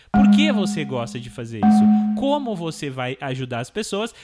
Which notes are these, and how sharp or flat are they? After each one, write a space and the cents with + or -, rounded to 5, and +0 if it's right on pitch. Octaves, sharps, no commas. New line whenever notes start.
G#3 -20
G#3 +35